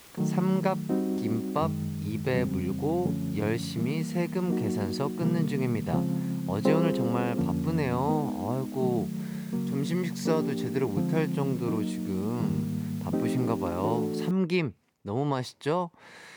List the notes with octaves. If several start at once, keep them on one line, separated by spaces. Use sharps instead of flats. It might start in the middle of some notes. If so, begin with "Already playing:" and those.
D#3 F#3 A3
G3 C4 D#4 F#4
F#2 D#3 G#3
F2 C#3 E3 G3 C4
F#2 D3 F3 A3 C#4
E3 G3 A#3
F#3 A#3 D#4 F#4
C3 D#3 G3 A#3
C#3 F3 G#3 C4
G3 C4 F4 G#4 C5
F2 D3 F3 A#3 C#4
G#3 B3 D#4
D#3 F#3 A3
C#3 F#3 A#3
F3 A#3 D4 G4
D3 F3 G#3 C4
F#3 A#3 D#4
G#2 D#3 G3 A#3
F3 A3 C4 D#4 G4
E3 A3 D4 F#4 A4